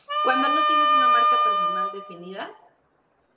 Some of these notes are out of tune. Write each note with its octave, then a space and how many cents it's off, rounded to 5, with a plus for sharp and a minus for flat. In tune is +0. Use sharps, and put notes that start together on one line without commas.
D5 +45